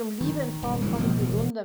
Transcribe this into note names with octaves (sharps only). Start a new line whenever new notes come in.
D#3
D#1
G#2 C#3 E3 F3
B2 F3 A#3
E1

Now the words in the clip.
um Liebe in Form von gesunder